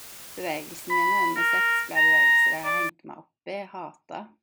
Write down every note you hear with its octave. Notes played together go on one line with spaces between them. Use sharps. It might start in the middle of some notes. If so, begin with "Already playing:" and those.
B5
A#4
A#5
D5